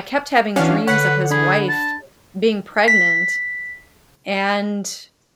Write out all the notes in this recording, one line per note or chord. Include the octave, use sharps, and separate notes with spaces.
E3 C#4 D4 F#4 F5 F#5
D3 B4 C#5 F#5
D4 G#4 B5
A5
B6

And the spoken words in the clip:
kept having dreams of his wife being pregnant and